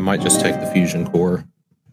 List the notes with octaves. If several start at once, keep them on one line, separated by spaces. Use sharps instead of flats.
F#3 C4 D4 D#4 G4
D#2 G3 C4 D#5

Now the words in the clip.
might just take the fusion core.